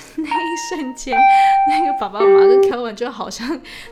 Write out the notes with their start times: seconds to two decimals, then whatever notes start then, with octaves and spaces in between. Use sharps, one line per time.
0.31 A#5
1.13 G5
2.20 G4